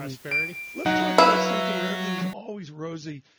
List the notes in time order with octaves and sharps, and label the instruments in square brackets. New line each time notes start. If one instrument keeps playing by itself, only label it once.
[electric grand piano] D7
[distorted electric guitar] F#3 [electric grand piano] D#4 F#5
[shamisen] E4 [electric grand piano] B4 F5 E6